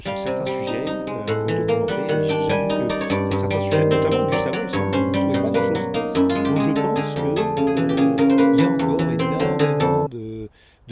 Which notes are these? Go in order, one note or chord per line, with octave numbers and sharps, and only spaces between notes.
G3 F5
C3
G3
D#4
D#4
G#3
A2 F#5
E3
A#3
G3 F#5
D#3 F#5
D4 G5
G3 G#5
D#4
D#4 D5
C#5
G2 D5
G2
G3
D#3 C5
C4 C5
C4
F#3 D5
F#3 D5
G2 C#5
C#4 C5
G3
B2
A#3 B4
F#3
A#3 D#4
F#2 E4
F4
G#3
G4
G#3 G#4
D3 A4
D3 G#4
F2 G4
A3 G#4
C#3
G#4
E3
G4
C#3 G#4
C#3 A#4
C5
A#3 B4
E3 B4
E2
E3
C4 C5
D3 C5
D3 G#4
F2 A4